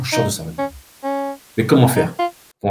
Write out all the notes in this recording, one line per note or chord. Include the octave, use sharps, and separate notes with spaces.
D#4
C#4
C#4
D#4
F4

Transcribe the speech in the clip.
que je sorte de ça maintenant. Mais comment faire pour